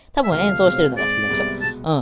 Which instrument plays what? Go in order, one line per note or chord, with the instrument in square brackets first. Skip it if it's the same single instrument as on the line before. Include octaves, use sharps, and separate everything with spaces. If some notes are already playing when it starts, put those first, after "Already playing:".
[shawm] E5
[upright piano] D2 C3 F3 A3 [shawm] F5
[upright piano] B2 G#3 C4
[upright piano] G#2 G#3 C4 G#4 [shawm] D5
[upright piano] C2 C3 G#3 B3
[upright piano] B2 G#3 B3 [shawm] A5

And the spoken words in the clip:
多分演奏してるのが好きなんでしょ。うん。